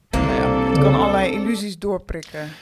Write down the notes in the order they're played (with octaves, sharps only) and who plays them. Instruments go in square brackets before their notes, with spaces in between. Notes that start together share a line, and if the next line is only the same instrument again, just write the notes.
[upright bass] C2 [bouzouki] C3 A#3 [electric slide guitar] C4 D4 [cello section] A4 D5